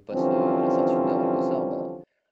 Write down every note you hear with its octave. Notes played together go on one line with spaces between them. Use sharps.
D3 E3 F3 G3 C4 C#4